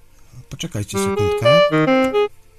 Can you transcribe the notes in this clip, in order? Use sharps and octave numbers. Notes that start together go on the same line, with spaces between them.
G3
G#4
D5
D#3
C4
G#4